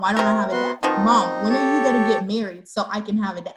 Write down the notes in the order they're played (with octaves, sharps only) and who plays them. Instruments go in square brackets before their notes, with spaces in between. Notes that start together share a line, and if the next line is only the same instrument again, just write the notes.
[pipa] C3 A#4
[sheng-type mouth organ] B3 F#4 C6
[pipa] B2 D#3 F3 [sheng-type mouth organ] C4 D#4
[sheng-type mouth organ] G4 A4 C#5